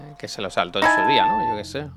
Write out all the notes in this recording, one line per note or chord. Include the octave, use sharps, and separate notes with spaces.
D#4 E4 G#5 A5